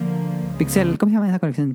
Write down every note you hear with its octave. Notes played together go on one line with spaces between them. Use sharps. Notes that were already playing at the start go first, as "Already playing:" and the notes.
Already playing: D2 D3 F3 A#3
C#2 C#3 F3 G#3 B3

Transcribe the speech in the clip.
Pixel, ¿cómo se llama esa colección?